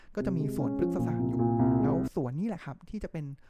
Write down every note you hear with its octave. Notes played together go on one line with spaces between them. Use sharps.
C3
G#3
C#4
F3
A#2
C2
A#2
C2
G#3